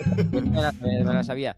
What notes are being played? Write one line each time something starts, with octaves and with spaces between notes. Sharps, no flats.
G#2 D#3 F#3
E3
A#3 C#4
E2 B2 G#3 B3
G#2 G#3 B3
F#3 A#3
F#3 A#3